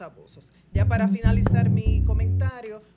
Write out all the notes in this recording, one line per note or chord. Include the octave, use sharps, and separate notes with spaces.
F2 G#2
F#3 G3
D1 A1 A2 G3
G#2 B2 D3 F#3
B1 F#2
F#2